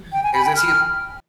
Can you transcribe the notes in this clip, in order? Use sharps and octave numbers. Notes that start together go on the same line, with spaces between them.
G5
G#5
B5
G5
F6